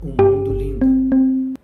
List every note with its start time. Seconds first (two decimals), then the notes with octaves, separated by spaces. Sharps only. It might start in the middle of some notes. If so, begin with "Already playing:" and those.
Already playing: G1
0.19 G2 G4
0.50 G1
0.81 C4
1.12 C4